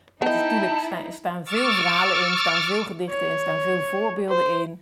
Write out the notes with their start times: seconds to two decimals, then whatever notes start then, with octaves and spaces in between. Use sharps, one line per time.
0.22 B3 D#4 E4 D#5 G5 A5
1.45 C#6 D6 E6 F6 A6
3.10 C#5
4.29 C5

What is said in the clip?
het is natuurlijk sta- staan veel verhalen in, staan veel gedichten in, staan veel voorbeelden in.